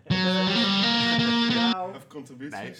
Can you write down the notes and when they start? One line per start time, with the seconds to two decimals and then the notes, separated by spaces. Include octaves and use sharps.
0.11 F#3
0.47 G3
0.56 A#3
0.63 G3
0.83 A#3
1.19 A#3
1.50 B3
1.55 A#3